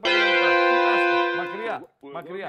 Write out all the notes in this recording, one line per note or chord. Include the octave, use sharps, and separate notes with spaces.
F4 B4 C5 G5